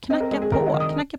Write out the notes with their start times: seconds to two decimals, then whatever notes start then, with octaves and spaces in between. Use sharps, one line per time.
0.10 C4 D#5
0.20 A#4
0.31 G#3 G#4
0.42 G#4
0.52 D#3 A#4
0.66 D#5
0.73 D#3
0.80 D#6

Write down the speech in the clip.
Knacka på, knacka